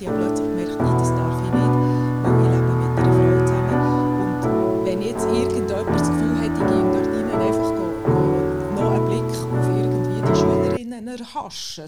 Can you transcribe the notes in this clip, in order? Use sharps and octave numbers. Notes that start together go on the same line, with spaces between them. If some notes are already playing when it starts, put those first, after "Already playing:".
A2 A3 D4
E2 B2 B3 E4
B2 B3 D4
E2 B2 A3
E2 B2 F#3
B2 B3 D4
A2 F#3 A3 E4
F#2 F#3 A3
E2 E3 D4
A2 F#3 D4
A2 A3 E4
E2 D3 F#3
B2 A3 E4
B2 F#3 D4
F#2 D3 F#3 A3 E4